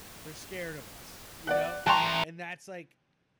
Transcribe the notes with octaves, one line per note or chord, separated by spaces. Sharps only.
D5 F#5 F#6
E3 G5 A5 A#5 C6 C#6 F#6